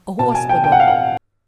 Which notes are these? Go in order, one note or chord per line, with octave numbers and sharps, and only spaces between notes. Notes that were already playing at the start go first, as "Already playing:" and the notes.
B2 A5
G#5
G5
G5
F#5
F5
F#5